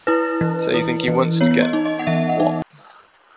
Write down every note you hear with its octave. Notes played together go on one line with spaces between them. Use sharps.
E4 B4
E3
E4
E3
B3 C#5
D#5
D#4
D#5
F#5
E3 E5
F#5
D#4